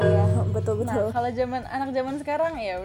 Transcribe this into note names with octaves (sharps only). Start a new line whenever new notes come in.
G2 A#2 E3 F#4 D#5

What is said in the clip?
iya, betul Nah, betul. kalau zaman anak zaman sekarang ya